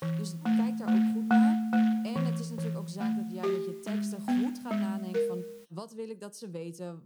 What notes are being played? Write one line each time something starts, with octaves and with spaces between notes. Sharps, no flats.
E3
A3
A3
A3
A3
E3
E3
A3
G4
G#3
B3
G#3
A#4